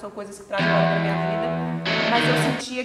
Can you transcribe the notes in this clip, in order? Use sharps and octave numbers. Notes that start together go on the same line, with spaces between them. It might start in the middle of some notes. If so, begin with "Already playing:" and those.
E2
F#3 A3
D2 D#3